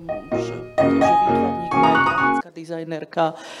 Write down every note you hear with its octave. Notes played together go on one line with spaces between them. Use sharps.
D#5
A#2 F#3 A#3 D#5
F#2 C#3 A#3 D#5
D#5 G#5
F#2 C#3 A#3
C#3 F#3 A#3 G#5 C#6
A#5 D#6
C#6 F#6
A#5 D#6
C#3 F#3 A#3 G#5 C#6